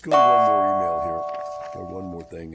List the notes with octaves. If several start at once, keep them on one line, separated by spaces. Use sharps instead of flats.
D5 E5 F#5 C#6